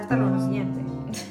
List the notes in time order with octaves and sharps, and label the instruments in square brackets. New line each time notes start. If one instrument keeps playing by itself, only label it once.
[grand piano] C3